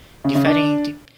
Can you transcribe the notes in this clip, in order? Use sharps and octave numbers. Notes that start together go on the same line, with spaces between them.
C#3
C#3
D4